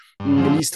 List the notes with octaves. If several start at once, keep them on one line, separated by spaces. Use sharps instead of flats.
G2
D3 F3 G#3 C4